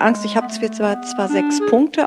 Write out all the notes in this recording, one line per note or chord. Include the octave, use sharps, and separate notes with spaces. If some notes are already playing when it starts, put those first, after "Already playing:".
G#3
B3
A3
B3
D4
G#4